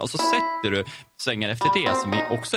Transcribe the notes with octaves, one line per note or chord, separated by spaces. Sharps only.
E4
G3
C4
D#4